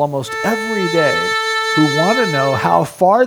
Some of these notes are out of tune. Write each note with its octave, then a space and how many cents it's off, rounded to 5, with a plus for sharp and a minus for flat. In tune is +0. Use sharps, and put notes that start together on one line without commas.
A4 +10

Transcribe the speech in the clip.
almost every day who want to know how far